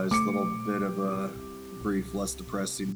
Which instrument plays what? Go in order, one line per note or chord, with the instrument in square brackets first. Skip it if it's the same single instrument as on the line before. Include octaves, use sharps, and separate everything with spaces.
[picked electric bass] A3 [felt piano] D6 C#7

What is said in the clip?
there's a little bit of a brief, less depressing